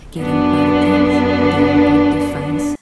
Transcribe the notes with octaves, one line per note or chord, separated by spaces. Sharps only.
F#2 B3 D4